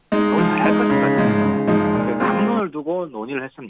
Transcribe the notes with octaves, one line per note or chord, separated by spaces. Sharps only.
G#3 D#4
F3
G#3 D#4
C#3
F3 G#3 D#4
C#3
F3 G#3 D#4
A#2
G#3 C4 F4